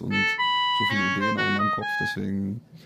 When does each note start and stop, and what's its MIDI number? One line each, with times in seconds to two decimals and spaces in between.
0.11 0.33 69
0.39 0.86 83
0.90 1.15 61
1.21 1.32 72
1.38 1.59 66
1.59 1.76 75
1.82 2.12 80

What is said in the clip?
und so viele Ideen auch in meinem Kopf, deswegen